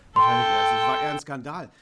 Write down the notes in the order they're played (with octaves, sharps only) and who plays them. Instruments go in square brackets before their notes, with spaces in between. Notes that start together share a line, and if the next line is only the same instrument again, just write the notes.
[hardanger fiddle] A4 G5 [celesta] C6